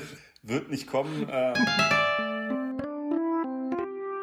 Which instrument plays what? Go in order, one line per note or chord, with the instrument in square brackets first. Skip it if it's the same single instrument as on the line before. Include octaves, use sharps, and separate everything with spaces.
[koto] G#5
F5
E5
D5